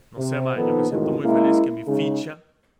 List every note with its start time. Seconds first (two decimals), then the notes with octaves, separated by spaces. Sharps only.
0.17 C3
0.56 A#1 D#3 F3 B3 D#4 A4
0.91 A1 F2 A2 D#3 G#3 F#4
1.24 G#3 A#3 C#4 E4
1.87 C#3 G#3 D#4